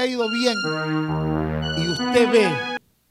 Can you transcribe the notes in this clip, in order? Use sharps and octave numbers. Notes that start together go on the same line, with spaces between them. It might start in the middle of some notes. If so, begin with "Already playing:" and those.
F6
D#3
D#2
F#6
B3
G#5